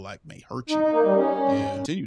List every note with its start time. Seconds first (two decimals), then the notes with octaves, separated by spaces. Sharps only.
0.69 D#4
0.81 D#4
0.93 A#3
1.04 G3
1.16 C#4